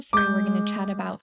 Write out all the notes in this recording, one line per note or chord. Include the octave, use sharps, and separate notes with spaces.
G#3 D6 G6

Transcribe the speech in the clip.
through, we're going to chat about